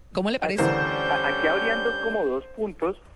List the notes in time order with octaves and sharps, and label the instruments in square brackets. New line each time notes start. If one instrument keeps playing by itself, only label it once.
[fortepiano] D2 E3 A#4 [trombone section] D3 G3 C#4 [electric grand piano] C5 [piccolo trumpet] G6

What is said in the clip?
¿Cómo le parece? Aquí habrían dos como dos puntos,